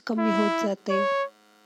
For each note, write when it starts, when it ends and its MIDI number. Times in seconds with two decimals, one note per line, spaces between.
0.18 0.64 64
0.90 1.24 73